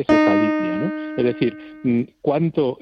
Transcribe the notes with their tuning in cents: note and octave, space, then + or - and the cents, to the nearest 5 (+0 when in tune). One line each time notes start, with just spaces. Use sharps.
D#4 -20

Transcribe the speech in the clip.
es esa línea, ¿no? Es decir, mm, cuánto